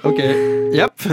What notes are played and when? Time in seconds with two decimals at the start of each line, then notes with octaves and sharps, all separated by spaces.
0.05 C4 G#4
0.24 A#2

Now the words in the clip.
Ok. Jepp.